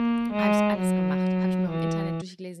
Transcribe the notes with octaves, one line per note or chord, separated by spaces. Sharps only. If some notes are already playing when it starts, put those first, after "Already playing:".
Already playing: A#3
G#3
F#3
E3